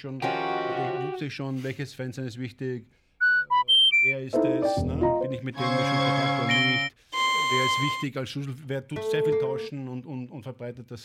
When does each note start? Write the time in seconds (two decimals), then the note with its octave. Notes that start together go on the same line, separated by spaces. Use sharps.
0.22 D#3 F3 C#4 F#4 G4
3.21 F#6
3.51 B5
3.68 G7
3.92 D7
4.33 D#4 E4 A4 C5 E5
4.62 D5 G5
4.77 E1
5.01 F4 D#5 A#5
5.21 C5
5.57 C#3 C5 F5 G#5 C#6 E6 G#6
6.49 A#6 D7 G7
7.14 C6
8.96 A3
9.32 A#3